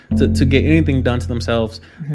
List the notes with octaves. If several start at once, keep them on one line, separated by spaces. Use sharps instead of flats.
F1 A3